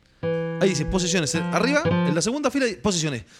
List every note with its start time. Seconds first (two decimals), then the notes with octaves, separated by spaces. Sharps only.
0.23 E3
1.34 F3
1.85 E3
1.91 F3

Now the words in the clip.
Ahí dice posiciones. Eh, Arriba, en la segunda fila, posiciones.